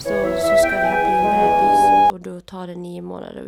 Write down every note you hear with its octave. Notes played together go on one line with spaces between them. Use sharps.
E3 C#5
E2 E5
E2 E5
E2 G5
E2 G#5
E2
G#3
E2
G2
G2